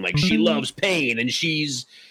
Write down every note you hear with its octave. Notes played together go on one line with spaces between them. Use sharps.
D3
F#3
A3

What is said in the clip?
Like she loves pain and she's